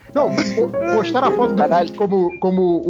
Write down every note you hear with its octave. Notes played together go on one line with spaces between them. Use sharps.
A#2 G3 C4 E5
A#2 G3 A#3 C#5
C5
G4
F3 G#3 C4 G#4
A#4
C5